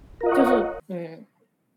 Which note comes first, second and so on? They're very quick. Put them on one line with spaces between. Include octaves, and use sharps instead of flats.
A#4 F4 D#5 F#5 C#5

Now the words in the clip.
就是嗯，